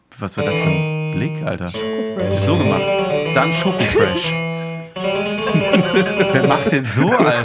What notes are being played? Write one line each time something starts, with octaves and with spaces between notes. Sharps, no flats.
D3
E3
D#3
A2
G2
G2
G2
C3
D3
G3
G3
F#3
D3
E3
E3
F3
F#3
G#3
F3
E3
F#3
G3
G#3
G#3
A3
G#3
G3
F#3
F3
F#3
G#3
G3
F#3
D3
C#3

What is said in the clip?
was war das für ein Blick, Alter? Schoko Fresh. Ist so gemacht. Dann Schoko Fresh. Wer macht denn so, Alter?